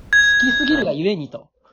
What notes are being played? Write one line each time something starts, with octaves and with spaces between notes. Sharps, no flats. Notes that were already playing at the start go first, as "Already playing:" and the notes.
G#6